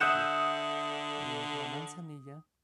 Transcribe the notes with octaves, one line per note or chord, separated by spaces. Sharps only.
D3 E5 F#5 D#6 G6 E7